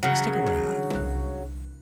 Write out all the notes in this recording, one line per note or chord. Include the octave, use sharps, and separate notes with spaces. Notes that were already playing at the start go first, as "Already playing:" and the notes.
C#3 F#3